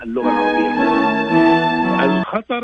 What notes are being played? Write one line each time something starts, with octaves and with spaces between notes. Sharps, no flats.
G#3 B3 D#4 G#5
D#3 A3 C#4 E4 A5
E3 B3 E4 A5
F#3 C#4 E4 A5